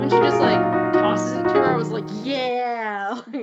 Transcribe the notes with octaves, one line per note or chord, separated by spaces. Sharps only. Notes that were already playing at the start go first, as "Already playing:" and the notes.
Already playing: B2 G#3
F#4 A#4
F4 G#4
F4 G#4
A#2 F#3 D#4 F#4
F4
F4
D#4 F#4
F4
D#4 F#4
A#2 F#3
F4
D#4 F#4
F4 G#4
D#3 F#3